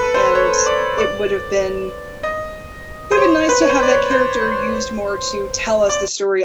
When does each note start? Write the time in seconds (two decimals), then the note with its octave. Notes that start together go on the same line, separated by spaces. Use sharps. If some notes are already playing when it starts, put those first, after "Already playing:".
Already playing: A4 B4
0.14 C5
0.35 C#5
0.66 D5
0.98 D5
2.23 D#5
3.11 C5
3.17 C#5
3.49 B4
3.62 C#5
3.69 C5
3.82 D5
3.91 C#5
4.11 C5
5.89 D5